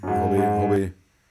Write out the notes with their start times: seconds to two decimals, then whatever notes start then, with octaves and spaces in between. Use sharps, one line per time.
0.03 F#2
0.07 G#2
0.37 G#2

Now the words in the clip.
habe ich, hab ich,